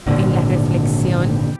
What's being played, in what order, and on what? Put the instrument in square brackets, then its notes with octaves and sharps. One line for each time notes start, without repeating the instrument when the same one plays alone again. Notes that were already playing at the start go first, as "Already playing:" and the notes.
[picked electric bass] G#1 A#2 D3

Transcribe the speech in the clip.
en la reflexión,